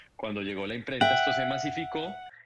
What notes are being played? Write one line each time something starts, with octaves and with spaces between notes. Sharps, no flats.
E5 F#5 G5